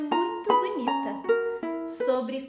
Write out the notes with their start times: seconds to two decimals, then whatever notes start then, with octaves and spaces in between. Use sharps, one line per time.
0.11 F4 A#5
0.49 G#4 B4 B5
0.87 C#4 A#5
1.24 F#4 A#4
1.63 E4
2.00 B4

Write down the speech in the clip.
muito bonita sobre